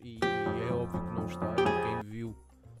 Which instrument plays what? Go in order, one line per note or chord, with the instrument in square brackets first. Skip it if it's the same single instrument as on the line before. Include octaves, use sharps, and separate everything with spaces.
[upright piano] F3 [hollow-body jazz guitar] G4
[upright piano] F2
F2
F2
F2
F2
[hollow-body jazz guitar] G4
[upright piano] F2 [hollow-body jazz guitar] G#4